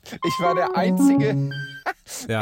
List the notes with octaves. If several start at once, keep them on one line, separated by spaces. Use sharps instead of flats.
C6
F#4
F#3
C#4
C#3
G6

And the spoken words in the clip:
ich war der Einzige ja.